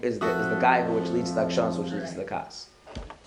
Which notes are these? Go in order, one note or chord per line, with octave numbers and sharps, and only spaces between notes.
F2 F3 F#4 A4 E5 D#6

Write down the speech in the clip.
is the, is the gaiva, which leads to the akshans, which leads to the kas.